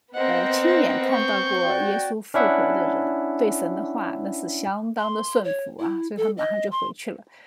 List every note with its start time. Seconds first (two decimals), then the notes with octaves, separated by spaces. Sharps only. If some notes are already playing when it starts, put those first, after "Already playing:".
0.14 B3 C4 A#4 C5 D#5 F#5
1.11 C#6 G6
1.62 F#4 D5 G5
2.34 C#4 D4 E4 E5 F#5
4.98 C6
5.44 C#5
5.80 E4
6.17 A4
6.37 D#5
6.72 C6